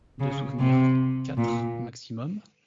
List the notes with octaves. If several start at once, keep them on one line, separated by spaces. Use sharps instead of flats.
C#3
C3
A#2